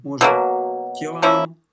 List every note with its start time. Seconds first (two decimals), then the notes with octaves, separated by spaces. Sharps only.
0.21 B2 F#3 A#3
1.22 F3 A#3 C#4 E4